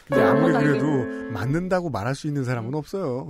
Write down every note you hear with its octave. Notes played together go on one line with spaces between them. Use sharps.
A3 C4 C#5